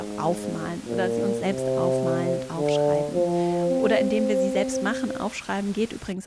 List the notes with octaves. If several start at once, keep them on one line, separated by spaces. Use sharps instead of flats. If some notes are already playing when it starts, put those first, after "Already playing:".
Already playing: G#2
A#2
C3
D3
F3
C4
C4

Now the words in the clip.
auch aufmalen oder sie uns selbst aufmalen und aufschreiben. Oder indem wir sie selbst machen, aufschreiben, geht übrigens